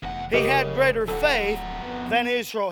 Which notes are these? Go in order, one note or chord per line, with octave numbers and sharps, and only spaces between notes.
F1 E2 F#5
C#3 G4 A#4 D#5
D1 F2 F#4 A4
B3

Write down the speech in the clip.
He had greater faith than Israel.